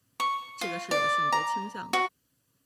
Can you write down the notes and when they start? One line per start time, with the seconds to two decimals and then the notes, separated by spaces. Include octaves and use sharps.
0.20 C#6
0.61 F4
0.91 D5
1.32 A#5
1.93 F#4